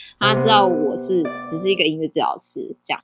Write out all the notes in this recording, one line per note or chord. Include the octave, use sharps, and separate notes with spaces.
C3
B3
D5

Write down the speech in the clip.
他知道我是只是一个音乐治疗师这样。